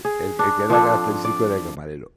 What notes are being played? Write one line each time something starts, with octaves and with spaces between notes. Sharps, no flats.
G#4
D4
F3 C4 D4 A4
D5